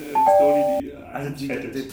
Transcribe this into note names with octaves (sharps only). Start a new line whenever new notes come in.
A5
D5 G5